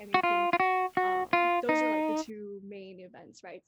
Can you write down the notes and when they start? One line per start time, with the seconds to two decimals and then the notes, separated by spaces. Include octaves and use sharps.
0.14 F#4
0.23 F4
0.53 F4
0.60 F#4
0.97 F#4
1.33 F4
1.69 D#4